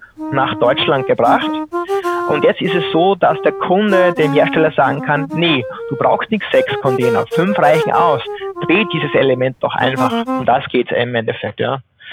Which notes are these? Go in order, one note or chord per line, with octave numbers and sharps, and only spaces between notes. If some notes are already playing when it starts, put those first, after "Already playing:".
D#4
C#4
D#4
F4
G4
C#4
D#4
F4
G4
F4
G4
G4
F4
C4
C#4
C#4
C4
C#4
D#4
F4
C5
A#4
C5
G#4
G4
A#4
A#4
C5
C5
A#4
G#4
A#4
G#4
G4
F4
C4
C4
A#3
C4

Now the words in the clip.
nach Deutschland gebracht. Und jetzt ist es so, dass der Kunde dem Hersteller sagen kann, nee, du brauchst nicht sechs Container, fünf reichen aus. Dreh dieses Element doch einfach. Um das geht es im Endeffekt, ja.